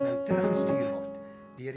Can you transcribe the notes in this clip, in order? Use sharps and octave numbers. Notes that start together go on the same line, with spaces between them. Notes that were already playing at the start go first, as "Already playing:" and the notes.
Already playing: C#4
F#3
G#3
C#4
C#4